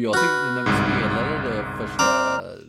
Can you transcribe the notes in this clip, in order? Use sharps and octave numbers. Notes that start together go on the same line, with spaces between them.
F#4 B4 F6 F#6
G1 C2 G#2
C4 D5 A#5 F6 F7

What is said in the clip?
jag tyckte när vi spelade det första